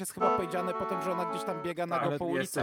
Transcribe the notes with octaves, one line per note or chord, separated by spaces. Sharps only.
A3 B3 A4
F#4
F#4
F#4
C#4
E4
C#4
F#3